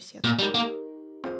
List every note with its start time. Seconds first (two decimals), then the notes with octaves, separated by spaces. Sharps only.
0.24 A#2
0.39 G3
0.55 A#3